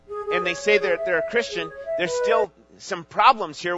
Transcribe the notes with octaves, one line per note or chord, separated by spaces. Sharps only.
G#4
G#4
C#5
C#5
G#4
E5
E5
C#5
G#4
C#5
E5
B4
D#5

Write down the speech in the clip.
and they say they're, they're a Christian, there's still some problems here.